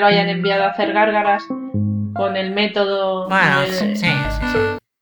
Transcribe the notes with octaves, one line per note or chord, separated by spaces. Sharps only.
F3
F6
F5
E4
C#6
C4
G#2
F5
G#3
C#3 D4
G#1 D#5
B3 D4
G2 A4